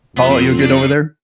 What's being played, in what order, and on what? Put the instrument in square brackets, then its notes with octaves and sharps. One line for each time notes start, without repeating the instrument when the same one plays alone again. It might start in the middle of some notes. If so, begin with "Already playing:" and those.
[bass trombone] F2 [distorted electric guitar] B3
[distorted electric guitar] C4
D4
D#4